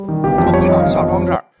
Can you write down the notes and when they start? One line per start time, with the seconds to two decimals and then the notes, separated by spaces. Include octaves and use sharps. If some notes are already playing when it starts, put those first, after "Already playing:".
Already playing: G3
0.08 D#3
0.24 G1 G4
0.38 F2 G4
0.53 G3 C#5
0.69 D#3 D#5
0.80 F5
0.84 G1
0.91 D#5
0.99 F2
1.14 C#5